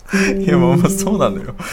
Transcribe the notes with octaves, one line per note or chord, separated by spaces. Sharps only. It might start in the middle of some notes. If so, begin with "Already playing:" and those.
G3
F3
G3